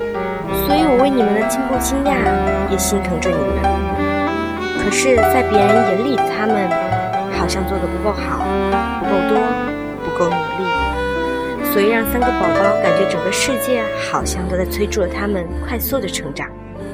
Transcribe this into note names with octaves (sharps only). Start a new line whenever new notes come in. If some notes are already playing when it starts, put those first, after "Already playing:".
Already playing: A#4
F#3 G4
G3
G5
F#3 F#5
G5
G3
F#5
A#3 E5
F#5
G3 G5
F#5
E5
F#3
C#5
G3 D5
G5
D4
E4
F#4
G4
E5
G4 F#5
G5
F#5
E5
F#5
E5
G5
E4 F#5
E5
F#3
F#5
G3 G5
F#3
G3 F#5
A#3 G5
C#4 F#5
B3 F#5
D4
B4
A#4 G5
A#4
B4
D4
C#4
E4 F#5
E5
D5
E5
C#5 D5
B4
C#5